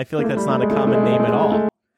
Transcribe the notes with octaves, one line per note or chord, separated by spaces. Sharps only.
A#3
A3
G3
A3
G#3
A3
G#3
A3
G#3
A3
G#3
A3
G#3
A3
G#3
A3